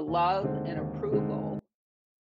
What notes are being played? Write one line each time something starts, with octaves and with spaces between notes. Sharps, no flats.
D#2
D3 G#3 C4 D#4
D#2
D3 G#3 C4 D#4